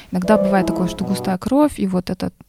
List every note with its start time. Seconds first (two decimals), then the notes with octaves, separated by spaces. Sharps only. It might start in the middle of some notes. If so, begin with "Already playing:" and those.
0.24 E3 C5 D5
0.57 F3 G#3 E4
0.97 G2 B2